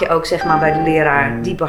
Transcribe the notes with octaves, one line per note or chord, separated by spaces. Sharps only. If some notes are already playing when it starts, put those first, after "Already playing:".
D2 G#3 G5
A#2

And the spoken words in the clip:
je ook zeg maar bij de leraar dieper